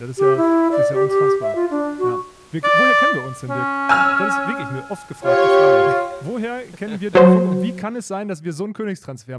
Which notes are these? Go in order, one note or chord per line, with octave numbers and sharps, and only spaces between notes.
G4
E4
D5
G4
G4
E5
F4
D4
F#4
D5
C#4
G#5 E6 F6
F4 G4 C#5
F#3 C5